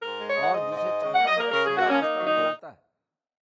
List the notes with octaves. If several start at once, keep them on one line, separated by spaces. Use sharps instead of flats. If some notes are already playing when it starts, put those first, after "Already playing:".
G#2 A#4
G#3
C#5
G#3
F#5
G#2 D#5
G#2
D#5
G#3
C#3 D#5
A#3 F#5
D#5
A#3 A#4
C#3 A#4
C#3 G#4
F#4
A#3 C#4
A#3 D#4
F#3
D#4
A#2